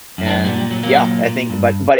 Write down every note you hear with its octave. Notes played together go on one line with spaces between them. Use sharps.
F#2
B3 D4
A#2 G3 B3
G3
A#2 F#3
F#3 A#3
A#2
A#2
G2